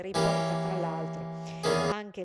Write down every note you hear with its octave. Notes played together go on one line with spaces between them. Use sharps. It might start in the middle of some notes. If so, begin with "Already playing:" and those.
E3 A#3 C#4 G4
E2 D#3 A#3 C#4 G#4